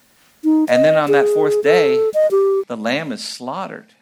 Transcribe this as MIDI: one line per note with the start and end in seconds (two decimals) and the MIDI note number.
0.44 0.64 63
0.68 0.99 75
1.08 1.63 68
1.64 2.09 69
2.14 2.29 75
2.31 2.60 67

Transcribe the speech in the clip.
And then on that fourth day, the lamb is slaughtered